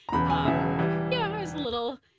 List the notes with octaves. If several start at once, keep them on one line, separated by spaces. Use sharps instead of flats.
A#5
E1 E2 C#3 B5
G#5
E1 E2 C#3 E5
E3 G3